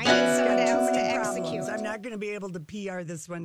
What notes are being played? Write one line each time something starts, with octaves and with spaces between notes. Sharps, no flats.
B3 C#4 E4 F#4 D5